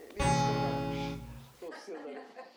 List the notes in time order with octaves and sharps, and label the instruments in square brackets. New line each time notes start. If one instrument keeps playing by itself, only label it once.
[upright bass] A#1 C3 [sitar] E2 C#4